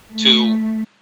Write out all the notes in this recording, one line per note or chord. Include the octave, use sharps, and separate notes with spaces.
A3